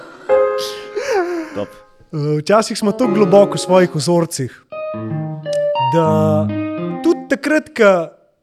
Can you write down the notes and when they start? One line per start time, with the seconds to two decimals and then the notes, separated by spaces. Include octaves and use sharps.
0.29 G#4 C5
2.82 A3
3.04 D3 C#4 F4 F#4 G#4
3.67 C3 F3
4.72 D#5
4.94 A2
5.11 D#3
5.46 D5
5.75 A#5
6.05 G#2
6.49 D#4
6.78 F3
6.90 C4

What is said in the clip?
Top. Včasih smo tako globoko v svojih vzorcih, da tudi takrat, ko